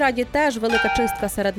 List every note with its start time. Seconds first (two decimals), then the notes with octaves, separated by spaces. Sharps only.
0.69 G#5
0.72 G5
0.75 A#4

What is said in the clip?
Раді теж велика чистка серед